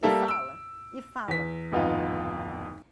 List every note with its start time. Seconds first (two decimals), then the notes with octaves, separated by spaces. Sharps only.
0.03 G3 A3 A#3 G4 A4 E5
0.28 E6 D7
1.28 E2 B6
1.72 D1 G#1 F2 B3 D#4 F4